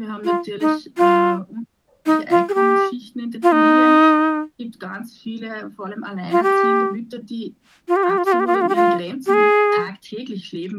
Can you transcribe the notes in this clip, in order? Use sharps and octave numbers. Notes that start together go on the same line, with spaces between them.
F4
D#4
F4
D#4
F4
G#4
G4
F4
D#4
F4
G4
F4
G4
F4
G4
F4
G4
F4
G4
F4
G4
F4
G4
F4
G4
G#4